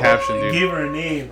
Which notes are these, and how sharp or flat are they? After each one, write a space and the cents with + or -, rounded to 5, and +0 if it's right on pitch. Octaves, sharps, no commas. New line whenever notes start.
C#5 -25